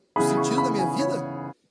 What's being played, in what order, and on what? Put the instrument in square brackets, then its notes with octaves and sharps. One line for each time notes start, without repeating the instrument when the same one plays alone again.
[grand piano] C#3 E3 B3 E4 G#4 [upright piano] B5
[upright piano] C#6
B5
G#5
C#5